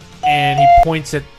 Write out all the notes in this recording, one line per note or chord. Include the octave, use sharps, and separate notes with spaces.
F#5
F5